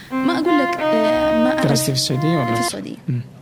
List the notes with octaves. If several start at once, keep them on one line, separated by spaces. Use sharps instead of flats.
C4
F4
D#4
F4